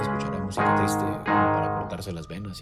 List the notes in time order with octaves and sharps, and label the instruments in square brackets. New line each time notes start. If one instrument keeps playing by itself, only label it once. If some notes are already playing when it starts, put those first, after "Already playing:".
Already playing: [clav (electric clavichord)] C#3 G#3 C#4 G#4 B4
G#2 D#3 G#3 D#4 G#4
G#2 D#3 G#3 D#4 G#4